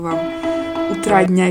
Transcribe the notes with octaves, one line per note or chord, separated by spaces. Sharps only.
E4
E4
E4
E3